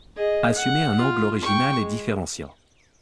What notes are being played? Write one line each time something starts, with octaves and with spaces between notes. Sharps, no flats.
G#4 D#5
F#5
F4
G5 C#6
G#3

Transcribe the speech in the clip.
Assumer un angle original et différenciant.